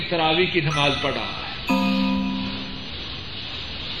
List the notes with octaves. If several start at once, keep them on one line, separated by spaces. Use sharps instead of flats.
D#6 E6 B6
G3 C4 B5 D#7 E7